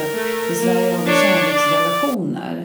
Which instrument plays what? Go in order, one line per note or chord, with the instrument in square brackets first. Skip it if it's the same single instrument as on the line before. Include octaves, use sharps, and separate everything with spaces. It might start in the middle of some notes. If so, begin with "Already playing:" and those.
Already playing: [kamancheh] A#4
[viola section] A3
A#3
[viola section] D4 [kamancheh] C#5
[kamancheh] D5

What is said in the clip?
att i Sverige har vi kärleksrelationer.